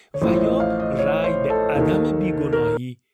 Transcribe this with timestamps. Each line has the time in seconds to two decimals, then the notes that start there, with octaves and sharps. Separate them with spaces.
0.14 C#5
0.21 A1 A2 F3 C5
0.41 D#5
0.60 F5
0.80 D#5
0.98 C#5
1.24 C5
1.50 A4
1.75 D#2 D#3
2.53 A#4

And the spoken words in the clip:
و یا رأی به عدم بیگناهی